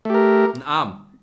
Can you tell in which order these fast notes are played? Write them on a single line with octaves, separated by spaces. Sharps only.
A3 G4 A#4